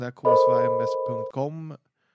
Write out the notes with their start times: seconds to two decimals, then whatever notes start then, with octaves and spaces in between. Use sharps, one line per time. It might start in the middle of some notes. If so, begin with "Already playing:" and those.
0.25 A4 A#4 C5 D#5 B5